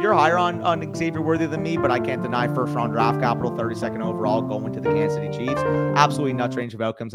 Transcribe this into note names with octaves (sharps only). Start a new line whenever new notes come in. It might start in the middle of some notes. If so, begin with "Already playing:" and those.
Already playing: F4
A#2
A3
A2
G3
E3
A2
A2
G3
A2 F4
A3
F3
D3
D3
A3
D3 G4
A3
F3
A2
A3
F3
C3
C3
G3
D3 A#4
D3
G3
D3 D5
C5
D3 A#4
C5
G3
C3
C3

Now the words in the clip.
You're higher on on Xavier Worthy than me, but I can't deny first round draft capital, 32nd overall, going to the Kansas City Chiefs. Absolutely nuts range of outcomes.